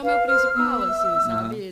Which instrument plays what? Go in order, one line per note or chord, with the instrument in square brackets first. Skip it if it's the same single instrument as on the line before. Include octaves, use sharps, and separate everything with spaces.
[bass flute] B4 [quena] F5
[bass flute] C5 [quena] F6
[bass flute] B3 [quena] E6
[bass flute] E5